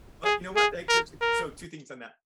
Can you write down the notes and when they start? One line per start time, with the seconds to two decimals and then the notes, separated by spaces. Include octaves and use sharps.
0.25 G#4
0.57 G#4
0.89 A#4
1.21 A#4